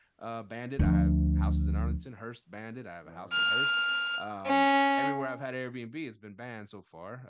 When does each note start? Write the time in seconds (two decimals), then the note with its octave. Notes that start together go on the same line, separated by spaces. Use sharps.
0.79 D2 F3
3.33 F6
4.46 C#4